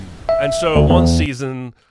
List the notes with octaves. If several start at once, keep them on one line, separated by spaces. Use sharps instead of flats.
E5
D2
E2